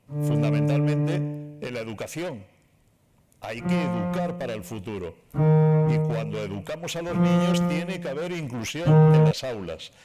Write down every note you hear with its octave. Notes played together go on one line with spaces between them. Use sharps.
D3
F3
D#3
F3
D#3